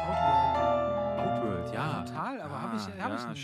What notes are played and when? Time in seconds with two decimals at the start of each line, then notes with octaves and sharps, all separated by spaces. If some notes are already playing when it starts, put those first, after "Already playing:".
Already playing: E2 E5 G#5
0.13 F5 A5
0.23 C3 E3 A5
0.34 E5 G#5
0.54 B2 D5 F5
0.87 G#3
0.96 E5 G#5
1.17 B2 D5 F5
1.48 A3
1.80 B2